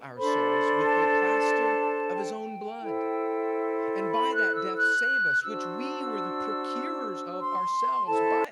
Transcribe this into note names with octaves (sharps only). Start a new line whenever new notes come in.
D4 A4 C5 B5
A5
G5
E4 A4 C5
B5
F#6
E6
F#6
D4 F#4 C5 E6
C6
E4 A4 C5 A5